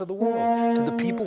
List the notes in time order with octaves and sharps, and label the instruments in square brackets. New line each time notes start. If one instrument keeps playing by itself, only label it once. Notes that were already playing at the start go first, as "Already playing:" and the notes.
[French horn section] A#3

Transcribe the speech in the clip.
of the world, to the people